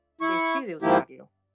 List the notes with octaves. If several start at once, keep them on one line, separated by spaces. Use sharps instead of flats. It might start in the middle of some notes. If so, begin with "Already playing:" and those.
E4 C#6
G#2 D#3 F3 A#3 E4 G4